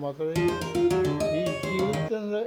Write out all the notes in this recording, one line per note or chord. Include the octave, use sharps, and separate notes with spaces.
F3
C5
A#4
F4
F#3
D3
D#5
C#5
C5
C#3
D#3